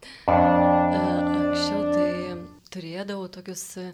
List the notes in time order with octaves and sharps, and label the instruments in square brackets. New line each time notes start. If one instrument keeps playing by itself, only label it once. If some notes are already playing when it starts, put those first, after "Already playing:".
[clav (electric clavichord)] F2 [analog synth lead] D4